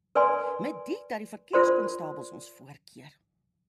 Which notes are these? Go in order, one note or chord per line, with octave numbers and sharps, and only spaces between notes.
A#4 B4 D5 G#5 C6
F4 A#4 C5 D5 C6